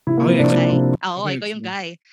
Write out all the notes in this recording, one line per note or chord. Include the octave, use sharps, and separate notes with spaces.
C3 E4
A#3
F3
C4
C3 D4
F3
C3 D4